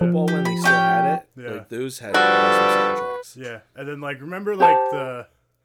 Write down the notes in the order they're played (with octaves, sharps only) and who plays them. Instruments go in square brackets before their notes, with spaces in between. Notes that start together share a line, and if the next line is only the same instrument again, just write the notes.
[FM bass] F3
[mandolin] G4
B5
C#4 G4 G5
[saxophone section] D3 F3 G3 [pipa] F#4 [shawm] A4 [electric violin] B4
[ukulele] G4 C5 A5